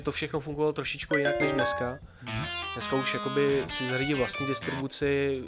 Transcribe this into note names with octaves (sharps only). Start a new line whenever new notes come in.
C#5 B6
F4 D5 F5
C#4 D#4 G4 C7
D5 G#5 C#6 G#6
A2
F4
G4
G#3
D#2
D4
F#5
G3
D5
E2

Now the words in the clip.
to všechno fungovalo trošičku jinak než dneska. Dneska už jakoby si zařídit vlastní distribuci